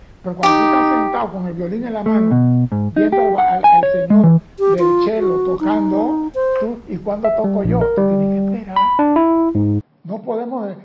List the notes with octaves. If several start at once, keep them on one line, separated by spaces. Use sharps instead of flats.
D#4 G4 D6
A3
B2
G#2
D#4
G4
F#5
G#5
C#5
G#3
E3
G4
F4
F#4
D#4
C5
E5
G3
A#1
A#4
G3
B5
D4
E4
G#2